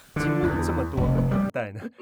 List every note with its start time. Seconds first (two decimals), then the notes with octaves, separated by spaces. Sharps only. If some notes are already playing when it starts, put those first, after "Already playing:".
0.16 D3
0.43 E2
0.97 F1
1.31 G3